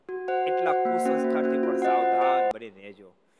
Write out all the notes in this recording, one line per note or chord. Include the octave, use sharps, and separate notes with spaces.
F#4
C5 F#5
F#4
C5 F#5
A#3
C#4 F#4 C5
A#3
C#4 F#4 C5
F4
C5 D#5 F#5
F4
C5 D#5 F#5